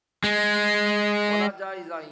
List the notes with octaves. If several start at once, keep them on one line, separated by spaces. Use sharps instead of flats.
G#3